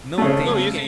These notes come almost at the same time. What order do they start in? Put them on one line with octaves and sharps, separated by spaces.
A3 C#3 C#4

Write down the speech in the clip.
Não tem não, ninguém.